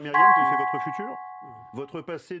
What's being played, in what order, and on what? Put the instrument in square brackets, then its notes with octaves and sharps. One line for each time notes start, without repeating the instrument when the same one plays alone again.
[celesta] F#5 G#5 C6 C#6 G#6 B6